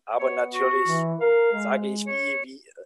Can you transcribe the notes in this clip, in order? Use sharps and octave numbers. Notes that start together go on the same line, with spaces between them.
B3 C#5
F#4
E3
A#4 F5
G#3
C#5